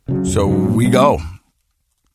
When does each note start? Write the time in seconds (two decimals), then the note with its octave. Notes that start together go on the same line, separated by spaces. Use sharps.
0.08 C#3 F#3
0.27 F2
0.46 C#3 F#3
0.65 A#2
0.84 G3 A#3 C#4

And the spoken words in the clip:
So we go